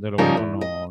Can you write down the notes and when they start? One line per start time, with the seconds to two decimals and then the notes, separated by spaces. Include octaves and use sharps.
0.18 C#3 F3 G3 C#4 D#4 A#4
0.37 E2
0.61 D#5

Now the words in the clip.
de los grupos no,